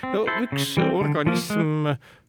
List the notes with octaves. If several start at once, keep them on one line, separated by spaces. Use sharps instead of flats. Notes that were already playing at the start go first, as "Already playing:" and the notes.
C4
E4 A4 C5
C#3
E3 G3 C4
D3
F3 A#3
G#3